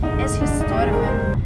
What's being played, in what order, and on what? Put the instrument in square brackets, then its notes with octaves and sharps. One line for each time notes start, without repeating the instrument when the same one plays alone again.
[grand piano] D3 G#3 D#4
D3 G#3 D4
D#4
G4
C3 D#3 G3 G#4
A#4
C5
G3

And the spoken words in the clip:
is gestorven.